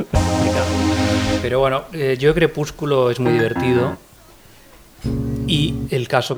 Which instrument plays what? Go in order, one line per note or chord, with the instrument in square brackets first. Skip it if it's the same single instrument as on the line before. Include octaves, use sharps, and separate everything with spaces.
[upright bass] F2 [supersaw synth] G#2 C4 D#4
[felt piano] D#3
G#6
F2
F#2
[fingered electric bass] C2 A#2 C#3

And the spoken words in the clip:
de camarero. Pero bueno, eh, yo Crepúsculo es muy divertido. Y el caso